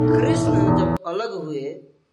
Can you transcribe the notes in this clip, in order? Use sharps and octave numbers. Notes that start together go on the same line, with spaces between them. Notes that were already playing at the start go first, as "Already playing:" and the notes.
Already playing: B1 A3
A2
E3
B1
E2